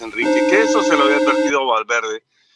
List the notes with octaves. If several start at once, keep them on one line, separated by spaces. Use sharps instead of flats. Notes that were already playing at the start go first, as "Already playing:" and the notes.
D4 D#4 C5